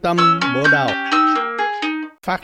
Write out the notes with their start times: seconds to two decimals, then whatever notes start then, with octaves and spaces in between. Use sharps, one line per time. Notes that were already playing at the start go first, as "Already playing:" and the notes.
0.18 C#4 E6
0.41 C#4
0.64 C#4 G6
0.88 G4
1.12 D#4 E6
1.35 A#3
1.59 G#4
1.82 D#4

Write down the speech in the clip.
tâm bộ đầu. Phát